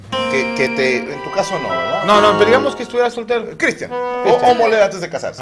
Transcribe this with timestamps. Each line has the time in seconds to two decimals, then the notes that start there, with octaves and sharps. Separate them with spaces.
0.13 A#3 C4 D7
1.11 G4 B5
1.69 E5
2.14 G#2 D#4 F#4 F6
3.90 B3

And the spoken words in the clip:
Que, que te, en tu caso no, ¿verdad? no, no, pero digamos que estuviera soltero. Cristian, o, o mole antes de casarse.